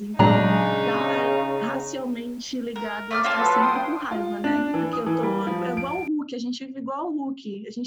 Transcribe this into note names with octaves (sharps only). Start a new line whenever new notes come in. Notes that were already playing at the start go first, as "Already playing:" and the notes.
A#2 C#3 F#3 G#3 D4 D#4 A#5
A#4
A3 D5 F6
F4 C#5 A5
F#3 A4 B4
G5 C6 D#6
F4
D4
E3
D#6
E3
G3
F3
D7